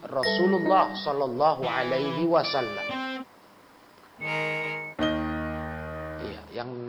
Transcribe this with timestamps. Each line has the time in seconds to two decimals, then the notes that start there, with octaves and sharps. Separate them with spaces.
0.23 G3 A4 B4 E5 A#6
0.66 D#4
1.63 E3
2.44 D5
2.90 C4
4.21 D#3 G#3 A#4 C#7
4.99 D#2 D#3 D#5 G7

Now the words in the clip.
Rasulullah Sallallahu Alaihi Wasallam. Iya, yang